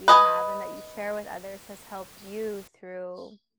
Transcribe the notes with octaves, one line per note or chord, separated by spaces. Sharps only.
B4 D#5 G#5